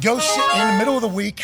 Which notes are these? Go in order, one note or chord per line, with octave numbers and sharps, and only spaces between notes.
D#4
G#4
C#5
F5
A4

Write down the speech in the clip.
go sit in the middle of the week.